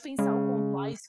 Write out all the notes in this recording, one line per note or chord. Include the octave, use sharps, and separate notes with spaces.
C#3 G#3